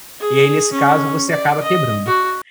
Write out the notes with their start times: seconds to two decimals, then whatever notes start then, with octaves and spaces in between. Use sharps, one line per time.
0.20 G#4
0.72 C#4
1.30 D5
1.63 D#5
2.06 F#4